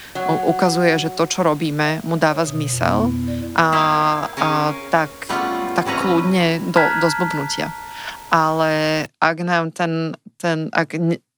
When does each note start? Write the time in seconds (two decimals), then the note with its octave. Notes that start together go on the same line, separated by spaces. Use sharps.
0.15 F#3
1.84 E5
2.29 C#5
2.47 B2
2.73 F2
2.86 B3
3.01 E4
3.28 D5
3.72 A#3 E4 C5 E5 F5
4.37 C#4 A#4 F5 G#5
5.29 G3 A3 B3 C#4 F4
5.85 C3 E3 C#4 B4 A#5
6.76 A5 A#5 F6 F#6 G#6 B6